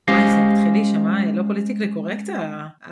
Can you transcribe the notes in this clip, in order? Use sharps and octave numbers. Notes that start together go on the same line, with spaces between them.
G#3 C#4 G4 C5 D#5 F5